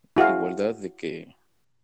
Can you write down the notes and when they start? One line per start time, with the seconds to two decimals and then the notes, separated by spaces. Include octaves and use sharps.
0.17 E4 F#4 G#4 F5